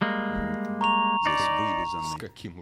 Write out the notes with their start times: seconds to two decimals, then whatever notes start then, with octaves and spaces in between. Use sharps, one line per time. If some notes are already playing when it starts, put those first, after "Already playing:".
0.01 G3 G#3 A#3
0.81 A#5 C#6 F7
1.26 D#4 D5